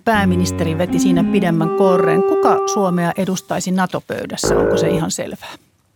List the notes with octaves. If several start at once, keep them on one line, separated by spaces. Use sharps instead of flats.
F#2
C4
G#3
G4
G#1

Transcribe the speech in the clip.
Pääministeri veti siinä pidemmän korren. Kuka Suomea edustaisi NATO-pöydässä? Onko se ihan selvää?